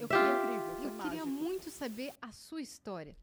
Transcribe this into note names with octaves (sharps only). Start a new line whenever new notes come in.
F4 G4 E5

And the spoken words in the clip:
Eu foi queria- incrível, foi Eu mágico. queria muito saber a sua história.